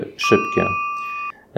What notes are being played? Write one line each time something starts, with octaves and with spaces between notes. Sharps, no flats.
D6 D#7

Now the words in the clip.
szybkie.